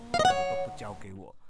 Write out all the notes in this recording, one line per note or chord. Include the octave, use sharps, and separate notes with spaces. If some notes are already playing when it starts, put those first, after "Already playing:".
F5
D#5
F#5
C#5